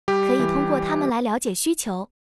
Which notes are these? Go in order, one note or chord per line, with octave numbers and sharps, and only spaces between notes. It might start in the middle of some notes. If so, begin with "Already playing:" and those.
G3 G4
E3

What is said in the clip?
可以通过他们来了解需求，